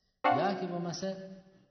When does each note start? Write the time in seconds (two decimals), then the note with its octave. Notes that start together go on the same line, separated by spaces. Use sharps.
0.24 C4 D4 F#4 F5 F#5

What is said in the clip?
Yoki bo'lmasa